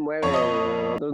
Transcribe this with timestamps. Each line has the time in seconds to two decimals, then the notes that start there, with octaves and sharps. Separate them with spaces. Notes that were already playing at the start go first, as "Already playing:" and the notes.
0.22 F2 C#5 C#6
0.34 D#5 D#6